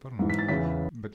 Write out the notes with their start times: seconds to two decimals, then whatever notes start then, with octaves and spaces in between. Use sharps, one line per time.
0.19 G#2 E3
0.30 B6
0.39 A6
0.48 E2 C#3 E3 B6